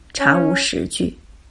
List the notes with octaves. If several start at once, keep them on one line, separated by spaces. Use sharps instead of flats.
C#4